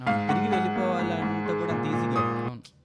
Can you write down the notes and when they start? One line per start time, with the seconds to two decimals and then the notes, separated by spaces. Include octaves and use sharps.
0.07 G#2 F5
0.29 G#2 F#5
0.52 G#2 F#5
0.76 A#3
0.99 G#2
1.22 G#2
1.46 G#3
1.69 A#2
1.93 A#2
2.16 A#2 D#6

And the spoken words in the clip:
తిరిగి వెళ్ళిపోవాలంటే కూడా అంత ఈజీ కాదు. అవును.